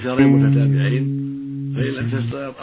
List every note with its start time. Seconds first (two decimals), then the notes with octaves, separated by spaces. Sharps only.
0.19 C#3
1.80 B2
2.01 A#2